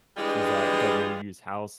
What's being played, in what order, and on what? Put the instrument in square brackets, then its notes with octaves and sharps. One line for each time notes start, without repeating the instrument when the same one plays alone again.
[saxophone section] E3 G3 G#3 D4 F4 G#4